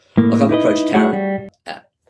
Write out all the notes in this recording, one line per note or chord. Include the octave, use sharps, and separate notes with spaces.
A2 A#3
D#4 E4 B4 D#5
A3 E4 F#4 G#4 C#5 F#5
G3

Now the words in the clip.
like I've approached Taryn, at,